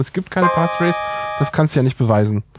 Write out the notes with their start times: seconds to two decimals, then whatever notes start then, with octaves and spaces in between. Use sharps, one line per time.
0.42 C5 D#5 G#5 D6